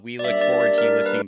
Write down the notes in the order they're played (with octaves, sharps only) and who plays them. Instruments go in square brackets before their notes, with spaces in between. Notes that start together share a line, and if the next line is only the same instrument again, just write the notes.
[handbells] D5
[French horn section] G3 A#3 D4 [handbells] E5
[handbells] D5
D5
A#4
B4